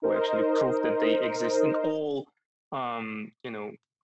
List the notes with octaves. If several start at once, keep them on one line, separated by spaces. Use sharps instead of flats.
D#4 A#4 C5 D#5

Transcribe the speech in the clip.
who actually proved that they exist in all, um, you know,